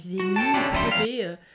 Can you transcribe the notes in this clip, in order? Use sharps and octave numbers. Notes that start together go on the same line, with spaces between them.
F#4
A4 G5 A5
C#4 D4 E4 F4 G4
D2 F#3 G3 D#5 E5 C6
E2 F5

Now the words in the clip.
faisait nuit, il pleuvait.